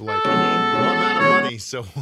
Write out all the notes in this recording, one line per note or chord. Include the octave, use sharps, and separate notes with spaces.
A4
B2 G#3 C#4
B2 G#3 C#4
B2 G#3 C#4 C#5